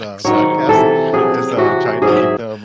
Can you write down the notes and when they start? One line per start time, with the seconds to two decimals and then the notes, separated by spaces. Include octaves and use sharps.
0.25 G#2 D#3 F#3 C#5
0.69 C3 E3 A4
1.13 C3 F#3 G#4
1.57 C3 E3 F#4
2.02 G#2 F#3 G#4
2.16 E5